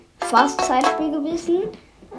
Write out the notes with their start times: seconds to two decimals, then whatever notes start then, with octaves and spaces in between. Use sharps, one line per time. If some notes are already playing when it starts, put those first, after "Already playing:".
0.22 G3 F4
0.37 F#4 A4
0.59 F#4 E5
0.84 A3 E4 F#4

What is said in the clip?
fast Zeitspiel gewesen.